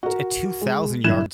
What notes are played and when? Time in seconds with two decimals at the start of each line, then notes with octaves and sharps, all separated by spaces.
0.03 F#4 A#4
0.61 G#3
1.04 F#1 G2 E4 F#6 G#6 E7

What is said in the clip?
a 2,000 yard